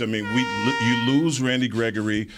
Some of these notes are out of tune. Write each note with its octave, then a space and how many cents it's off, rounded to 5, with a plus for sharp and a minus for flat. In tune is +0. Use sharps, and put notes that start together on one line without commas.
A#4 +5